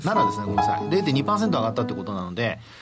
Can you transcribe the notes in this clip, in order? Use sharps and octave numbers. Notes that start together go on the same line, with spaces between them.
G#2 B5
G#2
G#5
G#3
G#2
B3
B3